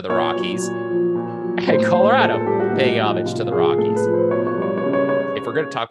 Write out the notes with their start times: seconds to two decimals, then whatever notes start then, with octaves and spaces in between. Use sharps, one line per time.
0.09 A#2 C#5
0.36 F#3
0.63 A#2
0.89 F3
1.15 A#2
1.42 F#3
1.68 A2 C5
1.93 A2 C5
2.21 A#2 A4
2.34 A4
2.46 G3 G4
2.60 F#4
2.73 A2 D#4
2.99 F3
3.26 C3 F4
3.52 F3 G#4
3.78 A2 A4
3.96 B4
4.05 F3
4.13 C5
4.31 B2 C#5
4.47 C#5
4.57 G3 C#5
4.78 C#5
4.84 C#3
4.93 C#5
5.09 C#5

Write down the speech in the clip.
the Rockies and Colorado paying homage to the Rockies. If we're going to talk